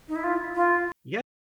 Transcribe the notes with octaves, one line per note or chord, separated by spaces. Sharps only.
D#4
E4
F4
F4